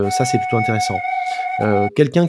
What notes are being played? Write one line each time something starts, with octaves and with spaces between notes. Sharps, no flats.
F#5
G#5
F#5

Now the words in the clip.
ça, c'est plutôt intéressant. Quelqu'un